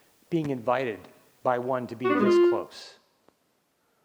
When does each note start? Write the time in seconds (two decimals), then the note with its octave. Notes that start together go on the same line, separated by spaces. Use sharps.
2.04 F#4
2.09 D4
2.14 B3
2.20 G#3
2.25 F4